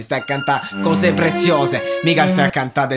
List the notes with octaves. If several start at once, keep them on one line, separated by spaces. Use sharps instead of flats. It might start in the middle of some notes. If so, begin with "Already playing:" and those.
F6
G2
F4
C#5
F#3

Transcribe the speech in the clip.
stai a cantare cose preziose, mica stai a cantare